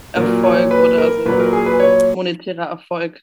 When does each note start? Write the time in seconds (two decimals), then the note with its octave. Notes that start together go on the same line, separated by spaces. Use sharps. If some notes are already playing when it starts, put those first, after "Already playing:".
0.17 A#2 F#3 A#4
0.43 C#5
0.71 B4
0.98 A#4
1.26 A#2 F#3 B4
1.40 A#4
1.53 G#4
1.66 B4
1.80 C#5